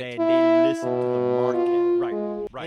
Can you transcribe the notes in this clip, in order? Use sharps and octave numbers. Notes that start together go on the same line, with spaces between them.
E4
B2
F4
G#3